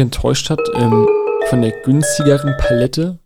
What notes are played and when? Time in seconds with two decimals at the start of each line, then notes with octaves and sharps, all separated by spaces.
0.58 A#4
0.75 A5
0.92 G#4
1.08 A4
1.27 A#4
1.42 E5
2.03 D5
2.20 E6
2.47 D#5
2.64 D5